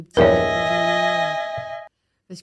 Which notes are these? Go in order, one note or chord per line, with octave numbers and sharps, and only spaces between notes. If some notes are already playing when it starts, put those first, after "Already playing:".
A#1 E2 G2 A#4 C#5 D#5 E5 G#5